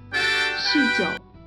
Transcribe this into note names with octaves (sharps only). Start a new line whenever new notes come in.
D4 F#4 G4 A4 G5 A5
F#4 B4 G5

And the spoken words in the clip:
酗酒、